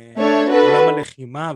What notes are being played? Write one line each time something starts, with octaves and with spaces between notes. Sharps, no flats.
A3 D4 A4 C#5
D4 F#4 A4 B4